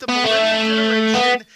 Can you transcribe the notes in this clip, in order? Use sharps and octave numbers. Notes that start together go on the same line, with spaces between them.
B3
A3
B3